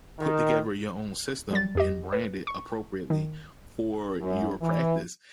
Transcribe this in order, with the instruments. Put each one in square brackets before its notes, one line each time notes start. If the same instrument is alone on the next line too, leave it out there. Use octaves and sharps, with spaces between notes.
[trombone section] D#3
[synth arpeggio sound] F#3 G3 A6
F2 G4 D#5
B4
C#6
D#3
[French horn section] F#2
E3